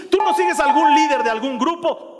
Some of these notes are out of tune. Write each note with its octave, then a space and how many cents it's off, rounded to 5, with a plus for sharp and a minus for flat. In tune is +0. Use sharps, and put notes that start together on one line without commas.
A5 -35
A5 -10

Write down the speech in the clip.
Tú no sigues a algún líder de algún grupo.